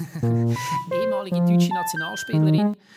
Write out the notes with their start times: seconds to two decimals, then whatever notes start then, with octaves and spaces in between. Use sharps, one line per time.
0.23 A#2
0.56 B5
0.91 C5
1.32 F3
1.71 A5
1.96 G6
2.33 D#3
2.58 G#3